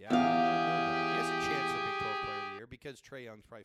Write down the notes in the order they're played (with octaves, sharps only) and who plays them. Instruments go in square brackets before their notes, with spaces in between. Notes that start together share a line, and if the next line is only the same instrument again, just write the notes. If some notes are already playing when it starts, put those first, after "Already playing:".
[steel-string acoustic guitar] E2 F5 [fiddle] G4 G#4